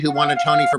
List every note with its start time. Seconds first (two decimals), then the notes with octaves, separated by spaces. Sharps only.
0.07 F#5
0.14 F5
0.25 F#5
0.35 F5
0.45 F5